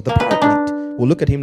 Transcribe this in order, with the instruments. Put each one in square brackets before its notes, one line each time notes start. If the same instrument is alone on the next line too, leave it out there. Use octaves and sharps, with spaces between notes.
[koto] A#3
B4
D#4
D4